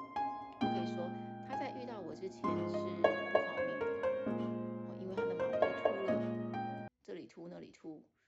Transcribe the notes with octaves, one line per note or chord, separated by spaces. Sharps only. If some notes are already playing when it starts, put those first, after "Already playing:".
Already playing: C6
G#5
A#2 G#3 G5
G#5
G#2 F3 G#3 C6
D#5
C#5
C#5
C5
A#4
C5
A#2 G#3
A#4
C5
D#5
C#5
C#5
A#2 G#3 D#5
G5